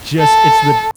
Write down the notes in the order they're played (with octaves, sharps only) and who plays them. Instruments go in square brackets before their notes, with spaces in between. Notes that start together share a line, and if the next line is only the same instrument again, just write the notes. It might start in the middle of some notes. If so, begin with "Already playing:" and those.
[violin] A4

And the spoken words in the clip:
just it's the